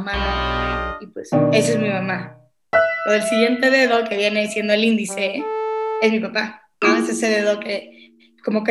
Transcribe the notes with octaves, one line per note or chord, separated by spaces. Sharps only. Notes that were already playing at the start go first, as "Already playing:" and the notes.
B1 B2 D4 F4 G4 D#5
B2 D#3 D4
E5 F#6
G3
A4
A#3 E4 F4 G#4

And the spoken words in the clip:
mano y pues esa es mi mamá. Lo del siguiente dedo, que viene siendo el índice, es mi papá, ¿no? Es ese dedo que, como que